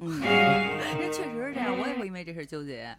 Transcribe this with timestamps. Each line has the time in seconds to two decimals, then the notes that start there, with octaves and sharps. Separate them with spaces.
0.20 G#2 G3 C#4 F#4 G#4 F5
0.64 D#3
1.53 B3 C4